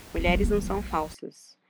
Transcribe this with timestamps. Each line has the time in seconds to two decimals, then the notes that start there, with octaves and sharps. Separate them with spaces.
0.17 C4
0.26 F#3
0.35 G3
0.43 A#3
0.52 E3